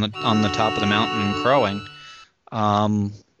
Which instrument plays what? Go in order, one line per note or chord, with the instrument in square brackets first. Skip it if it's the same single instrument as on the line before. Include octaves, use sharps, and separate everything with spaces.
[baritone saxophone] D3 [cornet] F#4 [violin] E6 F#6 [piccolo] F7